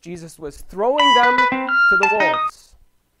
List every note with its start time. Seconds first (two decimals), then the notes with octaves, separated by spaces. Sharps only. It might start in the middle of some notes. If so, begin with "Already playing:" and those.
1.00 B5
1.23 B4
1.38 B4
1.52 C4
1.69 F6
2.03 A5
2.20 D#4
2.34 D#6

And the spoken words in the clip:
Jesus was throwing them to the wolves,